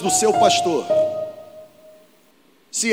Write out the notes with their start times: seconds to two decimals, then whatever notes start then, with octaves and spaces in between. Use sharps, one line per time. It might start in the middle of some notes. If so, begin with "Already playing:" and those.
0.05 F#5
0.34 F5
0.90 D#5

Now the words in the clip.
do seu pastor. Se